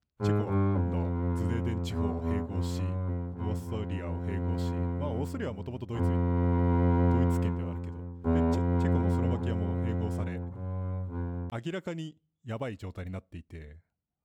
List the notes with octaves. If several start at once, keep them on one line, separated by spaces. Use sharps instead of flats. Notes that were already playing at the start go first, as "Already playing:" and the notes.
G#2
G2
F2
E2
E2
F2
F#2
F2
F2
F2
F2
E2
F2
F2
F#2
F2